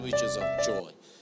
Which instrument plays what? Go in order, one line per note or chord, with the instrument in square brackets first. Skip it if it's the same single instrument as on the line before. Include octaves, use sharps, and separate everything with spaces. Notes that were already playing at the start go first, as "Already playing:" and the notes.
Already playing: [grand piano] E2 C3 G3
D5
E5
D5